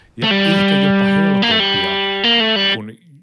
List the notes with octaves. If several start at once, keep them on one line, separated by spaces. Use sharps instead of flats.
A3
G3
A#3
A3
G3
A#3
A3
G3